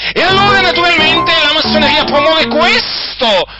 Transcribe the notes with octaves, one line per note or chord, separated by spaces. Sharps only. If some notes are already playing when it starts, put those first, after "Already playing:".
F1
B4
C7
C2
C6
D2
A5
A#1
C#6
A#3